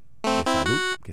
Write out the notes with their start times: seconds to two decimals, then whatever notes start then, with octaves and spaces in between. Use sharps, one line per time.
0.24 A3 C4
0.46 C4 E4
0.66 F#4 F#5